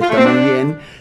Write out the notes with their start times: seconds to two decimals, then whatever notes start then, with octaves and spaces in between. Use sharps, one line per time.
0.02 F4
0.09 A3
0.17 C4
0.25 D4